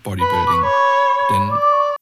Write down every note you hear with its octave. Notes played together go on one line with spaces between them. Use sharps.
B4 B5
A5
D6
C#6
C#5 B5
D5 D6
D6
C#6